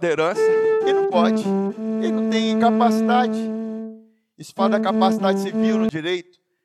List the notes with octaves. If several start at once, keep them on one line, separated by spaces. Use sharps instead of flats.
A4
G4
A3
G3
A3
A3
A3
G3
A3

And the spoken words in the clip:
da herança. E não pode. Ele não tem capacidade. Isso fala da capacidade civil no direito,